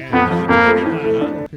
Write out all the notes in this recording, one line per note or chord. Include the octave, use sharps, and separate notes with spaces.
F2 B3
F3
F2 A#3
A3
E3
A3
D4